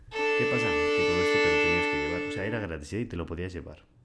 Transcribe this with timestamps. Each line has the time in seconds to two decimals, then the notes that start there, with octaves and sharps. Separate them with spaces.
0.13 D4 A4